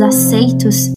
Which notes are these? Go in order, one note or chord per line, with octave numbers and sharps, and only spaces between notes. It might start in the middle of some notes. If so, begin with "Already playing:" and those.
Already playing: C4 C5
C3 F3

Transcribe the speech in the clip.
aceitos